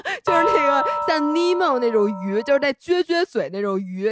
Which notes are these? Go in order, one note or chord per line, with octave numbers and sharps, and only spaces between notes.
D5 A#5 B5 E6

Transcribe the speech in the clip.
就是那个像 Nemo 那种鱼，就是那撅撅嘴那种鱼。